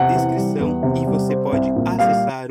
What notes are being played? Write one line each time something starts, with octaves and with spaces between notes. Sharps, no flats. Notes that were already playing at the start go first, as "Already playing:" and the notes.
Already playing: E2 C3 F#5
E3
G3
E2
C3
G3
C4
C2
A#2
G3 F5